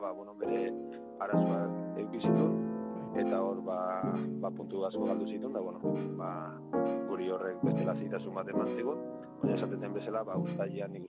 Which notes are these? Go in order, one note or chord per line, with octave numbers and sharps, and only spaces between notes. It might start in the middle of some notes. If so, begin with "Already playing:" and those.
Already playing: D#4
A#3 C#4 F4 G#4 B4
F3 G#3 C4 D#4
C3 E3 A3 C#4 F4
A3 C4 F4
C#3 F#3 A3
A3 C4 E4 A4 C5
D3 G3 A#3 D#4
A#3 C#4 F4
C#3 E3 A3 C#4
F#3 B3 D#4
C#3 F#3 A#3 D#4
D3 F3 A#3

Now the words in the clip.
ba, bueno, bere arazoak eukizitun, bai. eta hor, ba, ba, puntu asko galdu zitun, da, bueno, ba, guri horrek beste lazitasun bat eman zigun, baina esateten bezala, ba, ustaian nik